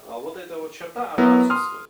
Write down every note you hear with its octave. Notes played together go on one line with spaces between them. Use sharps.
F#3 B3 E4 A#4
C6 D#6 F6